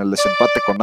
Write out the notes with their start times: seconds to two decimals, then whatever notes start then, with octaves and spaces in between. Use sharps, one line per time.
0.18 D5